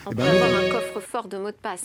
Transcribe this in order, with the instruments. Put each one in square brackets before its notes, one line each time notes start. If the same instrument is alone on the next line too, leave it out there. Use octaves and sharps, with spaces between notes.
[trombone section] E2 B2 F#3 [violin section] C#5 D#5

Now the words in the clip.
On et eh ben, peut avoir un coffre-fort de mots de passe.